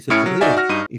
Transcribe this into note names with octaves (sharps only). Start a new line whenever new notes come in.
A2 C#4 E4 F6 C#7 D7
F#3
D#4 F#4 D5 E5 G#5
F#4 F6 A#6
G2 D#4 D#7